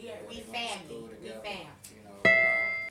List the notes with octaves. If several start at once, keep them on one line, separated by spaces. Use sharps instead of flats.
E5 C7